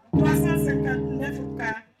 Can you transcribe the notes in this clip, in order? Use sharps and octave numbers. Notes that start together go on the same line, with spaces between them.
D#2 C#3 G#3